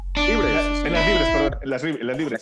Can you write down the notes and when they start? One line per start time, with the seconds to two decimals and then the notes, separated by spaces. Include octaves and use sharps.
0.17 D4
0.96 E4